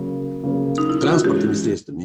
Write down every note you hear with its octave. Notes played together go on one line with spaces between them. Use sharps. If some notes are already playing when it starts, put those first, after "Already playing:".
Already playing: C#3 F#3 A#3
C#3 F#3 A#3
D#4
E4
F4
F#4
E3 G#3 C#4 G4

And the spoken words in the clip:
транспортными средствами